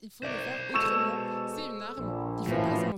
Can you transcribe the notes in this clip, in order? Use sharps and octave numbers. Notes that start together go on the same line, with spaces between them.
C5 D5
B2 G#3 A4 C#6 E6 E7
A#1
F#2 A2 E3 F3